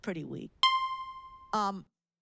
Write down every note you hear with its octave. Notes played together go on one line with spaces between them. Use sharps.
C6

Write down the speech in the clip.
pretty weak. Um,